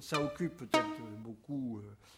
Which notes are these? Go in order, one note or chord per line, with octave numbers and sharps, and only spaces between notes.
D5
D#4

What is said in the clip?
Ça occupe peut-être beaucoup euh,